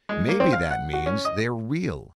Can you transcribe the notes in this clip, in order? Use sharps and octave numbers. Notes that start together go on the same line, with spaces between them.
G#3
A#3
C4
F5
F#5
F#4
C#4
D#5